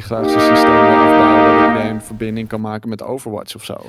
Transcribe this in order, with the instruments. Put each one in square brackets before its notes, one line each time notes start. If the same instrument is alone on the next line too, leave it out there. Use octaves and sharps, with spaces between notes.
[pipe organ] A#3 D#4 G4